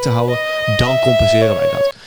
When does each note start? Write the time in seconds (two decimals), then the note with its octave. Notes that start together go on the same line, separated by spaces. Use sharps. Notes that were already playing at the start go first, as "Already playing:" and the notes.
Already playing: B4
0.31 D#5
0.86 E5
1.42 C#5